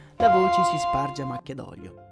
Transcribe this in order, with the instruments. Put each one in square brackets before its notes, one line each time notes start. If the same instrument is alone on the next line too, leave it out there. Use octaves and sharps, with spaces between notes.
[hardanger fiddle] F4 C6 [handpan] F5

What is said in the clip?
la voce si sparge a macchia d'olio.